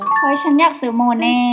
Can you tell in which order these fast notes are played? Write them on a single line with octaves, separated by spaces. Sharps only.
D6 C#6 A5 A6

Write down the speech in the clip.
เฮ้ยฉันอยากซื้อโมเน่